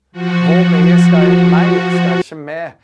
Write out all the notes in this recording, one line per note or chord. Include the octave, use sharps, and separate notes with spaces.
F3 F#4